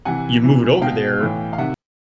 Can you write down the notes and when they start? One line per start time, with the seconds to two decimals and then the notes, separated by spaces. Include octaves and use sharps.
0.05 C3 E3 F#5 G#5
0.44 C3 E3
0.82 B2 F5 G5
1.20 A2 E3
1.53 F5
1.58 C3 D#3 E5 F#5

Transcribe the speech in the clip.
you move it over there